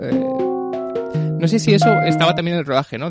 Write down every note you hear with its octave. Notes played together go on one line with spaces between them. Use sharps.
C4
F#4
E5
A#4
D#3
D#3
F5
D#4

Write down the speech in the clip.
Eh, no sé si eso estaba también en el rodaje, ¿no?